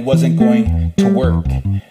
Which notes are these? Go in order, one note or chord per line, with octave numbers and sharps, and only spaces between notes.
E3
A3
E2
G3
E2
C2
G2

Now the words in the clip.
wasn't going to work.